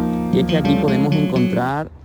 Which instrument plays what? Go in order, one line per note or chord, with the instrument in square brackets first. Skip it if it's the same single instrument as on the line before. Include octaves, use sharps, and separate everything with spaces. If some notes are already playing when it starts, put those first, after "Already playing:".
Already playing: [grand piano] F3 A#3 D#4
[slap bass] F#3
F3
[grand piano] F3 A3 C#4 [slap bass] G3
[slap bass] G#3
F#3
F#3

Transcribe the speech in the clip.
Y es que aquí podemos encontrar